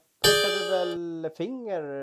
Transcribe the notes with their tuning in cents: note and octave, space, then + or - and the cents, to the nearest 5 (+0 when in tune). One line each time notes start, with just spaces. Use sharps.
G#4 +0 D5 +0 G5 +0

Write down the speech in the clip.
pekade väl finger